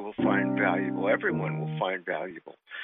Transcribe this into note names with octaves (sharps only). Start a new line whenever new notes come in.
C3 G3 D4
D#3 A#3 D#4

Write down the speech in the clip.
will find valuable. Everyone will find valuable.